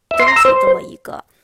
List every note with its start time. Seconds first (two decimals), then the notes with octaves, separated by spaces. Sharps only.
0.11 E5
0.20 C6
0.28 A#5
0.36 E6
0.45 C5